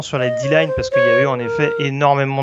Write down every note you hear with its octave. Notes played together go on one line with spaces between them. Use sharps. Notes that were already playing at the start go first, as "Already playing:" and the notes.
D#5
C#5
C5
C5 C#5
B4
A#4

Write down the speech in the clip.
sur la D-line, parce qu'il y a eu en effet énormément